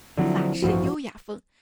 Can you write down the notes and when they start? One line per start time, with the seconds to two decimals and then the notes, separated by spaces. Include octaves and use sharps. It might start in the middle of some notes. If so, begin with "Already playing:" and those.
0.17 D3 F3 F#3 C4 E4
0.62 A1 G2 F3 F#4